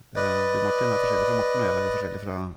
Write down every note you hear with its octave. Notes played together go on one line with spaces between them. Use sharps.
B4 D5 D#5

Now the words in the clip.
Eh, du Martin er forskjellig fra Morten, og jeg er forskjellig fra,